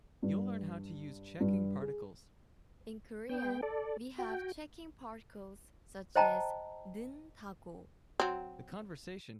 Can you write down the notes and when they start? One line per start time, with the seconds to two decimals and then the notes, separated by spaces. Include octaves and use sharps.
0.22 G2
1.40 G2
1.82 G#4
3.29 B3 G5
3.63 A4 D5
4.18 F#4 G5
6.16 C5 D#5 G5 A5 A#5
8.20 F#3 C4